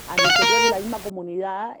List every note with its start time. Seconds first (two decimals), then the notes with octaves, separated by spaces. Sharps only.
0.19 C#5
0.25 F5
0.30 F#5
0.36 F5
0.42 A#4